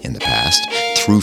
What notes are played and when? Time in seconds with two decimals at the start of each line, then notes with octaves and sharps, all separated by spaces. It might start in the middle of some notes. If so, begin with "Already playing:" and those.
0.20 G#5
0.70 A#4 F5